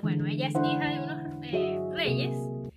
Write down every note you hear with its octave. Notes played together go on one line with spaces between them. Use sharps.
D3 E3 G#3
D4 E4 C5 F#5
F#3 F#4 G#4 D#5 E5
C3 A#3 G#4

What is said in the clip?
Bueno, ella es hija de unos eh, reyes,